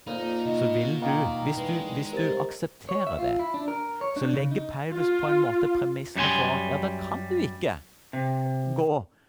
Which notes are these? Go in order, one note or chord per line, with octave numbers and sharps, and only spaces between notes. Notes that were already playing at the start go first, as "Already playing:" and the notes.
F2 A#2 D#4
B2 D#4 F#4
D#3 A#3
E3 G#3
C3 A#4 A6
C#5
E5
F4
E4
D4
A#4
C#5
D4
C#3
D#4
F4
F#2 G3 D4 G#5 C6
C3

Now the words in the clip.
Så vil du hvis, du hvis, du aksepterer det, så legger Paulus på en måte premissene for at ja, da kan du ikke gå